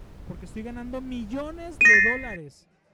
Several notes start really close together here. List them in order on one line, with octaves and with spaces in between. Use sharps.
D#7 A#6 C7 A6